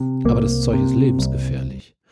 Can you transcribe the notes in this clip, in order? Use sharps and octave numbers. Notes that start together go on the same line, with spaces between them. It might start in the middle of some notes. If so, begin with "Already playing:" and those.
Already playing: C3
C2 A#3
C3
C2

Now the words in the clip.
aber das Zeug ist lebensgefährlich.